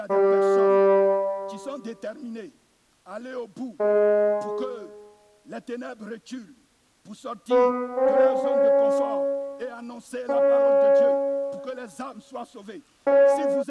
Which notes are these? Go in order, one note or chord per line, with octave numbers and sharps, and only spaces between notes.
G3
G#3
B3
C4
C#4
C4
C#4
C#4
C#4